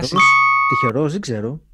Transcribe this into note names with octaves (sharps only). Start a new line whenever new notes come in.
C#6 D#6 C#7